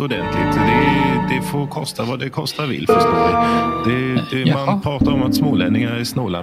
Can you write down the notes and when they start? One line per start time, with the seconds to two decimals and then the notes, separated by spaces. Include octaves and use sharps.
0.12 G#1 D#2 F#3 D4 A4 A#5
2.89 D#2 B2 E3 A#3 A4 D6
5.01 G#2 A3 C4 D4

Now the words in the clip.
ordentligt. Det, det får kosta vad det kostar vill, förstår du. Det, det, man pratar om att smålänningar är snåla,